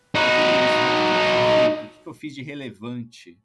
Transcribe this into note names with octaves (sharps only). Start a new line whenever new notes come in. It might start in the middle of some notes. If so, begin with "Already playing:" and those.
D#4 F#4